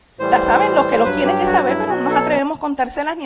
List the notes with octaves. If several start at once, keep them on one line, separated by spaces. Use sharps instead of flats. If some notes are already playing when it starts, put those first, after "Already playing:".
A2 E3 G3 C5
G2 F#3 B4
G4
F#4
E4
B2 F#3 F#4
A4